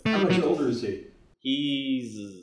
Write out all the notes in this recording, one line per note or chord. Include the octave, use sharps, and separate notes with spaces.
A3
G3
F#3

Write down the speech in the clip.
How much older is he? He's